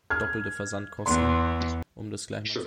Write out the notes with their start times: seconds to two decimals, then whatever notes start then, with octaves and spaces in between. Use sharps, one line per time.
0.10 F6 G#6
1.06 E2 C6